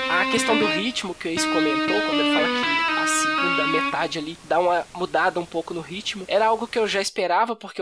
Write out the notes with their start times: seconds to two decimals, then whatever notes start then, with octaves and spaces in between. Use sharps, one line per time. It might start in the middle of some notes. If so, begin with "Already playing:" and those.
Already playing: C4
0.37 C4
0.49 D4
0.62 D#4
1.37 D#4
1.88 D#4
2.12 D4
2.38 B3
2.63 E4
2.88 D#4
3.38 C#4